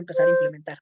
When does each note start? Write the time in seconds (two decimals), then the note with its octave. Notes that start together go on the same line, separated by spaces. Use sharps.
0.15 C5